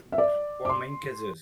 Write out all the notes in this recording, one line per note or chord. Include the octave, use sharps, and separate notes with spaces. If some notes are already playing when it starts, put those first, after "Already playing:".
E5
D5
D6
C6